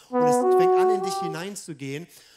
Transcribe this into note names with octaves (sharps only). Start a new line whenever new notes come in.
B3
F#4
G4